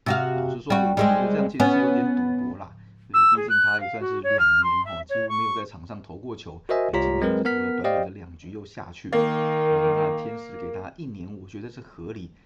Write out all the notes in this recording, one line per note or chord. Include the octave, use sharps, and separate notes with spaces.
C3 F#4 F5
G3 F#4
G3 G#3 C4
B3 C#4
E6
G#4
F#6
F5
F#4
C#5
F6
C6
E5
C#5
C#6
F#4 A#4 C5 D#5 E5 G#5
C2 F4 G4 C#5 A#5 B6
F#3 G#3 C4 A#4 B4
B3 A#4 F#5 F6 B6
G4 C5 D5 D#5 F5 G5
D#3 A#3